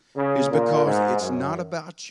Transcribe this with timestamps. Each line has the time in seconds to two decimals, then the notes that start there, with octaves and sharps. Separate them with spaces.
0.17 C#3
0.51 A#2
0.85 G#2
1.20 F#2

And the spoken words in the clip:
Is because it's not about